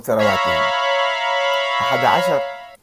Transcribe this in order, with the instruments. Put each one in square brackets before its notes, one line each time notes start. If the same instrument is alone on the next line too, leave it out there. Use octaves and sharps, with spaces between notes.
[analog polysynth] C#5 E5 F5 A#5 B5